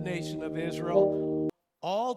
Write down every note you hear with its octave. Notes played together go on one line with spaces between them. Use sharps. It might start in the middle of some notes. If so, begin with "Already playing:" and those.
Already playing: D#2 D#3
G3